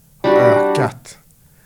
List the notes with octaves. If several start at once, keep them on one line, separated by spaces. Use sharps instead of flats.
G3 D4 F#4